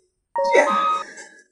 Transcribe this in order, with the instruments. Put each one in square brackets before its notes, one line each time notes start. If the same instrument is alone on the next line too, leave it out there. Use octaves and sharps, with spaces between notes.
[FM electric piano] C#5 A#5
[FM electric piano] C6 D6 [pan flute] D#6